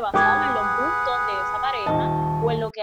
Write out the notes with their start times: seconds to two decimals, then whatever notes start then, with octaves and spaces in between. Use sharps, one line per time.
0.14 G#2 G4 G#4 B4 F#5 G5 D6 G#6
1.86 D#1 D#3 D#5 A5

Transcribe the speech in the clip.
basado en los gustos de esa pareja o en lo que